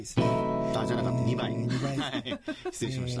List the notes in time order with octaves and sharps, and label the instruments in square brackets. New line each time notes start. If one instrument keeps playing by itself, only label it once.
[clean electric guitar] C3 E3 F#3 A3 D#4 E4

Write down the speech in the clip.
ですね。あ、じゃなかった、2倍。えー、2倍。はい、失礼しました。